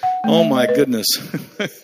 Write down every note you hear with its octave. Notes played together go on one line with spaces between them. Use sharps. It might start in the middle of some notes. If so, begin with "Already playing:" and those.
F#5
A3
E5
D#5
B4